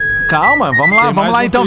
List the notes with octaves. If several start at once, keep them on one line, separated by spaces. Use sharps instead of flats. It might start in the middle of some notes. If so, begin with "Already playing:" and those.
Already playing: G#6
B6
A#6
B6
C7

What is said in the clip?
Calma, vamos lá, Tem vamos lá um então.